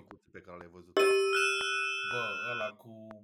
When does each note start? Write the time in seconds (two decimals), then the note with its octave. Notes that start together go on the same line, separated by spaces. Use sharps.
0.97 G4 D#5 E6 D#7
1.33 F6 F#6 E7